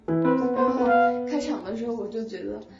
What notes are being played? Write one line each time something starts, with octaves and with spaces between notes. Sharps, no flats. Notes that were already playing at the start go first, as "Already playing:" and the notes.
E3 E4
C4 B4
B3
B3 C5
C4
B3
F5